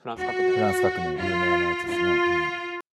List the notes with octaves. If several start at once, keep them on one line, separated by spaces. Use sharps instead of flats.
F#4
F4
F4